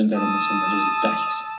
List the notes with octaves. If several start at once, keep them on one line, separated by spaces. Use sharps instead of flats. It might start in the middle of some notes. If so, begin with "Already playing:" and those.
A5 D#6 E6